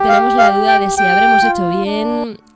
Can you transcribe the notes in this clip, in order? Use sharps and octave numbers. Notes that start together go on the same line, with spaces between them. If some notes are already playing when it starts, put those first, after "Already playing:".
Already playing: G4
F5
F5
G5
G4 G5
F4
D4